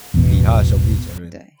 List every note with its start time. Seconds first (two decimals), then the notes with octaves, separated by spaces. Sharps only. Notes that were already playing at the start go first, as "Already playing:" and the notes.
0.14 E1 A1 E2 B2